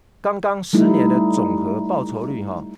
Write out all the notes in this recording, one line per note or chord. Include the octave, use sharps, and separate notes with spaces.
G3 A3 D#4 E4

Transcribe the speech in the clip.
刚刚十年的总和报酬率哈，